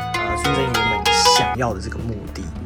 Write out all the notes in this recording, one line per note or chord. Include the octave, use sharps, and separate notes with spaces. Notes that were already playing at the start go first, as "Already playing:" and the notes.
Already playing: B3 F#5
F4
B3 A#4
G#4 A#4
G#4 A#4
B4
B3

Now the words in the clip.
呃孙正义原本想要的这个目的。